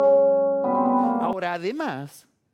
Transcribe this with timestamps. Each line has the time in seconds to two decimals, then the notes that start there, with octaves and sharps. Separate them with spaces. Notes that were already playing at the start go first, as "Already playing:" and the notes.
Already playing: F#2 G#3 C#4
0.64 B2 G3 B3
0.75 C4
0.85 B3
1.03 A#3